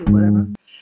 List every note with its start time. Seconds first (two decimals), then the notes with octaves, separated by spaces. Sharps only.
0.06 G#2